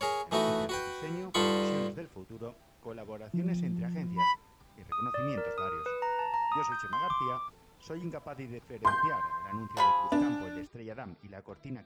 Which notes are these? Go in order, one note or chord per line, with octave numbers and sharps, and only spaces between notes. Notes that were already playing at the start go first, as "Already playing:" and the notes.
G#4 A#4 C#5
E3 A3 D#4 F#4 B4
F#4 B4 G5
G2 D3 D#4 F4 B5 C#6
F3
B5
D#6
D5
A#4
D#6
B4
A#5
A5
A#5
D#6
G6
C6
D6
C6 G6
F3 G#4 B5
D4